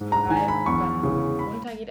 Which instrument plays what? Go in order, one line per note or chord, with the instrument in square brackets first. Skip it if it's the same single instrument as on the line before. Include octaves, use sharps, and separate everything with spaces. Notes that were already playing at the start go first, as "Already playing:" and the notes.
Already playing: [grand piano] G#2
A#5
D#3 G#5
B5
E2 C#6
C#3 E3
B5